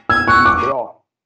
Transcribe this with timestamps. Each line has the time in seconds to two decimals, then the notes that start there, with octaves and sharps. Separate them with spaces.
0.10 E6 G#6
0.28 C#6 F#6
0.46 D6